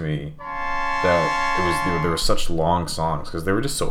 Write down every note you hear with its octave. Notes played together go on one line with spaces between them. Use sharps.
C#4 C#5 F5 A5 C6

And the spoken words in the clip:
me that it was there were, there were such long songs because they were just so